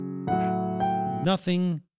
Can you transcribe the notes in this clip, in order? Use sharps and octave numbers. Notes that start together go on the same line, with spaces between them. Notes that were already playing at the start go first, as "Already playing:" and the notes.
Already playing: C#3 F#3
A2 F#3 F#5
G5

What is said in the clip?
Nothing